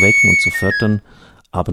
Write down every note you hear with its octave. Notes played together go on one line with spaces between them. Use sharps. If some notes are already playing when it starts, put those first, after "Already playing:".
Already playing: C#7
A#6
G#6